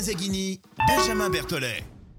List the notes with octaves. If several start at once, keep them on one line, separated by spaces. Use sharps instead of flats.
A5
D#5
F#4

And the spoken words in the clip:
Zaghini, Benjamin Berthollet.